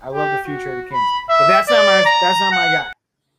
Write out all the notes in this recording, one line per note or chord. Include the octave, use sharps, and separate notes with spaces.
G4
F#4
B5
E5
D5
A#5
F#5